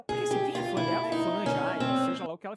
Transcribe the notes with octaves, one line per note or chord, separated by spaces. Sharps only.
G#4
G4
F4
E4
D#4
C#4
C4